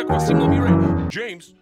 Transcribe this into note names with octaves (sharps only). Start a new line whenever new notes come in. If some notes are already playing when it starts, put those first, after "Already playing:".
Already playing: D#4 F#4
D#2
C#3 E3 G#3
F#1
F#2 E3
E2